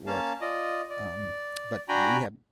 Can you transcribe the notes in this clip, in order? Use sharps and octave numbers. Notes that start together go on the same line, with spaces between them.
A#3 C#4 F5 A5
F4 D5 D#5
D5
D4 F#4 G5 G#5 A#5 B5